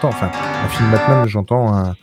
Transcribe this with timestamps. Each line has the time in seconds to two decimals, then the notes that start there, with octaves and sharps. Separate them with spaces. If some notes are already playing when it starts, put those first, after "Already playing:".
Already playing: B2 F#3 A#3 B3
0.11 C#4
0.33 D3 G3 A#3 C#4
0.43 B3
0.54 A#3
0.74 D3 G3 A#3 B3
0.96 D4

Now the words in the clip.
temps. Enfin, un film Batman, j'entends